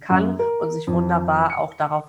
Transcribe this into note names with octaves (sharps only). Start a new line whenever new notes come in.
F#2
A#4
F2
C#7